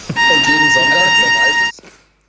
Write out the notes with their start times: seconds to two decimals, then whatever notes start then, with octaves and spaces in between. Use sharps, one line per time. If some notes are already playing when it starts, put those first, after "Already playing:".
0.18 A#5
0.46 A#5